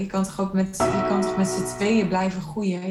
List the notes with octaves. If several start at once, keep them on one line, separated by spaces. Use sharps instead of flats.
B1 D#4 F#4 E5 E6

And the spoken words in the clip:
Je kan toch ook met, je kan toch met z'n tweeën blijven groeien.